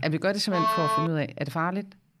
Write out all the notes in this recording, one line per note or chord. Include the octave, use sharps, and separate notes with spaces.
A3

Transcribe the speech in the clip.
At vi gør det simpelthen for at finde ud af, er det farligt?